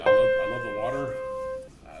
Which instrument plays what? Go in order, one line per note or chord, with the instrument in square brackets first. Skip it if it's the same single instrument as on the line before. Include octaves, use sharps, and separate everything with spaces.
[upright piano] C5